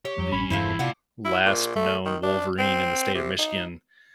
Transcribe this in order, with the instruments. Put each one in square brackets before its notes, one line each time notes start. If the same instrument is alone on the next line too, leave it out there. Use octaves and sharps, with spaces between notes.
[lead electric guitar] G4 [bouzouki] C#5
[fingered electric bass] F2 [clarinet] F#3
[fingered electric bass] A1 [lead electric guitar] C#4 [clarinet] B5
[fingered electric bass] E1 G2 [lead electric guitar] E3 G#4 [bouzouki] F3 A3 C4 [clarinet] E4
[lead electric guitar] A2 F#5 [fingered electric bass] C3 [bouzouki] B3 D4 F4
[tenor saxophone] E4
A#2
A3
D#3
D4
C4
C3
D#4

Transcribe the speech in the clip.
the last known Wolverine in the state of Michigan.